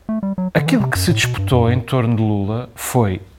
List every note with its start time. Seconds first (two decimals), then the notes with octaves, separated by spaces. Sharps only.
0.09 A3
0.23 G3
0.38 F#3
0.58 D3
0.66 E3
0.80 C3
0.95 F#2
1.09 A2
1.24 B2
1.38 G2
1.53 F#2
1.67 G2